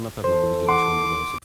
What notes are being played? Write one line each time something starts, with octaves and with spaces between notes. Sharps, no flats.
E3 A4 C5
F#5 C6 D6